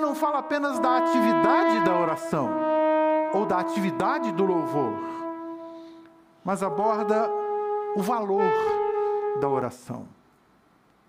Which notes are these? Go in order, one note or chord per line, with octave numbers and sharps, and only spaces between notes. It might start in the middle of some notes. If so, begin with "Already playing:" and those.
Already playing: D#4
E4
D#4
E4
G#4
A4
G#4
G#4
G#4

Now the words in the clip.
não fala apenas da atividade da oração ou da atividade do louvor, mas aborda o valor da oração.